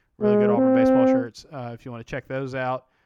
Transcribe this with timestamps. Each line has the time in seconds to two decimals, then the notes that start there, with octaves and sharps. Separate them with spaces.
0.22 G#3
0.57 C4